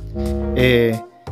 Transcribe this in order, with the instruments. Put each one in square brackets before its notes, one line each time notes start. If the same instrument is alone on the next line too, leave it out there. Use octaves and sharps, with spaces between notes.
[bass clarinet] C#2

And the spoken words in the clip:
Eh,